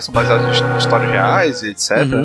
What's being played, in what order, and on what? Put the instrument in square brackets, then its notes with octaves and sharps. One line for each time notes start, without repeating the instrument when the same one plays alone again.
[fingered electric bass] B2 [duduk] D#3 [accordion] B3 C#4 A#4 [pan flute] B4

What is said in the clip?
São baseadas em his- histórias reais e etc, Uhum.